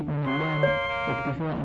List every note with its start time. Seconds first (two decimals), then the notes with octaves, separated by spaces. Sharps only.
0.25 F#3 C6
0.63 A#3 C#5
0.88 A#3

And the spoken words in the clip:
من اللام اكتفاء